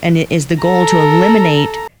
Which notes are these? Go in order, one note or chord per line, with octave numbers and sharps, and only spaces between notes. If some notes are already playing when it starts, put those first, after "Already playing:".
A4 A#5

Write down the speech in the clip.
And is the goal to eliminate